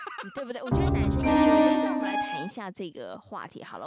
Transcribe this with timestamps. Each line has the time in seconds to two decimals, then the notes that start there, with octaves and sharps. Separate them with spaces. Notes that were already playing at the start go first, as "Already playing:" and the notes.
0.71 E1 C#2 G4
1.23 C4 D4 D#4 D7
2.01 G#5